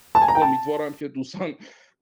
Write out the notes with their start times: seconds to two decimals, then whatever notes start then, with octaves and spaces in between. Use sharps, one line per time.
0.15 A5
0.22 G#5
0.28 A#5
0.35 G5
0.42 A5